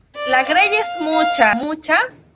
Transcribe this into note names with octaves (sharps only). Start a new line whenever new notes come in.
D5
F5
F5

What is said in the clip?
la grey es mucha, mucha,